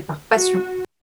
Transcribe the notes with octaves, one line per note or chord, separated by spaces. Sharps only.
F#4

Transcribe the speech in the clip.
par passion